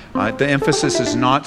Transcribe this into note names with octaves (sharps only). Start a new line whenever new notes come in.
C4
A4
G4
F4
E4
D4